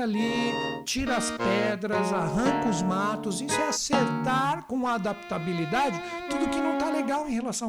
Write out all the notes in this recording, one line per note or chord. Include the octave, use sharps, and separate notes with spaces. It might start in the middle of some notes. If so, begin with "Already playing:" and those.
D#2 C#3 A#3 A#5
A#3 D#4
A#2 C5
F#3 G#3
D3 A3 A#3
D#4 G#4 B4
D3 D#3 F#3 A#3 C#4 D4
F4
C#4